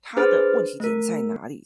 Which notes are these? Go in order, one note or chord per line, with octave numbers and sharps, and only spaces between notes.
D4 G#4 B4 C5 F6 A6
A3 A#4